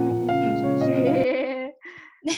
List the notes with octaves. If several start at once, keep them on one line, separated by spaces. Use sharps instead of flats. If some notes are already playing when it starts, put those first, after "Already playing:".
Already playing: A#2 F3 F#5
A#2
C#3 F5
G#3
C#3 C#5
A#2 D#5
F#3
F5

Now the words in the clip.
んうんうん、そうそう。で